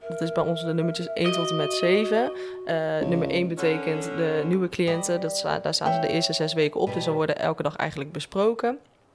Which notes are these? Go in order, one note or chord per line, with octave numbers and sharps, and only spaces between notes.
A#4 E5
F#4 D#5
C#2
D3 C#4
G3 D5 D#5
C#5 E5 G5
B2 G3